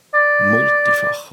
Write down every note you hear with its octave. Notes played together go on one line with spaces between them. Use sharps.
D5